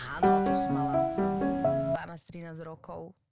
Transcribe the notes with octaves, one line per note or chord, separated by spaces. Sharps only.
G3 F#5
C#4
C#3
E4
G3
C#4
C#3 E5